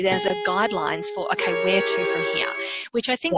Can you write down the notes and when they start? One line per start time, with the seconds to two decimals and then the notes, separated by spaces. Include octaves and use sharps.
0.12 G#4
1.39 E4 G4 A#4 C#5 C#7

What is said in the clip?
Yeah. There's a guidelines for okay, where to from here, which I think.